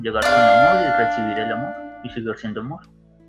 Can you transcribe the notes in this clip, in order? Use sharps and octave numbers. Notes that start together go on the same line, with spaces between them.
D4 F5